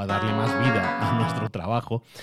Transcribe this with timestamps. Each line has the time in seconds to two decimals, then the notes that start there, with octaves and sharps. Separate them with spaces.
0.09 F#3
0.27 C#3
0.46 C#4
0.64 A#3
0.83 B3
1.02 E3
1.20 E3